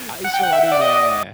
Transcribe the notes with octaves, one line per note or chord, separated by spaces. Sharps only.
F#5
G5
F#5
E5
D5
D#5